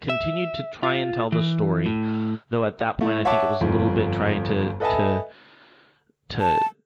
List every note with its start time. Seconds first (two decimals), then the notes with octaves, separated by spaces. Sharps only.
0.09 E5
0.83 F4
1.32 E3
1.86 A2
3.01 A3 E4
3.25 C#5 E5 F#5 A5 D6
3.60 G1 F2
4.80 A4 B4 D#5 E5 G#5 A5
6.40 A5